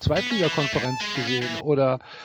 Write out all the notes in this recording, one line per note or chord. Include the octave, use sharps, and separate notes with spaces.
B3
C#4
E3
A3
G#2
A5
G#3
C#3
B3
E3